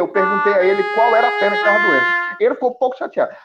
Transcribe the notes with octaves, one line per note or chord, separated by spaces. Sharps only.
D4
G#4
F4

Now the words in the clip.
Eu perguntei a ele qual era a perna que estava doendo. Ele ficou um pouco chateado.